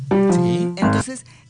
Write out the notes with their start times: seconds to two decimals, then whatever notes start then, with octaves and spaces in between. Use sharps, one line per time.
0.11 G3
0.29 F3
0.82 G#1